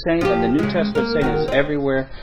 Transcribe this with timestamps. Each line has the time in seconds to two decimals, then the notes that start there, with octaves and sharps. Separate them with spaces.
0.21 F3 F4 G4
0.59 C#3 G#3
0.95 A#3 A#4
1.21 D#3 F#4 A#4
1.48 C4 D#5